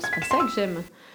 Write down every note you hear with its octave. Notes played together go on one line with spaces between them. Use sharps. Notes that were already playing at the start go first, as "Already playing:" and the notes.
G#6
B6
E7
C6
E6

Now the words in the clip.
C'est pas ça que j'aime.